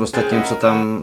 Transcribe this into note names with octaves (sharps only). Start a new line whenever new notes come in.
C#3 G#4 C5 G5 F#6 A6
C#4 E4 F4 D#5 E5 F#5
A#4
D#3 A#3 F#5 C#6 F#6 E7